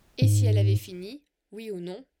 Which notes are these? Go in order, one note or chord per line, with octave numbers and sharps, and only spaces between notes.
G#2